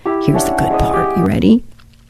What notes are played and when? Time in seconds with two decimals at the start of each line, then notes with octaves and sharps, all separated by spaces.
0.05 E4 G4
0.34 C#4 D4 E5 F#5
0.70 G#3 D#5 D#6
0.94 G4